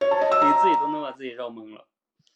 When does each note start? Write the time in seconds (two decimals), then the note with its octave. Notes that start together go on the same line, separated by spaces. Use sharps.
0.01 C#5
0.11 A5
0.21 D#5
0.32 E6
0.42 A#5